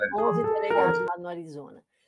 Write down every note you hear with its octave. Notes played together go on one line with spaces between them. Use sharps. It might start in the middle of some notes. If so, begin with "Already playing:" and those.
G#4
A4
A#4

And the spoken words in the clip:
Né? 11 delegados 11. lá no Arizona.